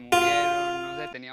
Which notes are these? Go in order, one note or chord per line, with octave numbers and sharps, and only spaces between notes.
F4